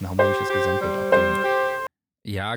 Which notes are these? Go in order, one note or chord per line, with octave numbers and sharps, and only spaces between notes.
G4 C5
G4
G3
G3 C5
G4